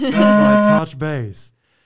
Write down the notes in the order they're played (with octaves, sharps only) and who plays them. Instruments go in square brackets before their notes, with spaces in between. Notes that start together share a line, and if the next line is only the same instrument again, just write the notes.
[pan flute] G#3